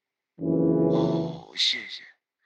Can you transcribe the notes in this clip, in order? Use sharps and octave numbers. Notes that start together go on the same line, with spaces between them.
F#1 F2 C#3 E3